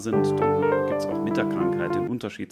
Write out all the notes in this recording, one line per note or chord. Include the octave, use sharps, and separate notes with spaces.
G2 D3 G3 D4 G4
A4
A#4
C5
D5
E4
E4
F4
F4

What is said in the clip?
sind, dann gibt es auch mit der Krankheit den Unterschied